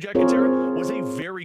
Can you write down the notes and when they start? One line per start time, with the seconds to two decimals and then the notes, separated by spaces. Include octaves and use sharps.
0.15 C4 F4 G#4 A#4 C#5